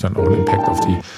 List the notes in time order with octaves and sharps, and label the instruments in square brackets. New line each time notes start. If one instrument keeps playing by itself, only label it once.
[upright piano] A2 G3 D4 A#4
A#4
A5
G5
A5
A2 F3 A3 A5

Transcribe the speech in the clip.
dann auch einen Impact auf die,